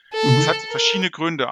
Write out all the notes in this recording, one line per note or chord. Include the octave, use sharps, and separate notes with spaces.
A4
A#4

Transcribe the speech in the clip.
Mhm. Es hat verschiedene Gründe.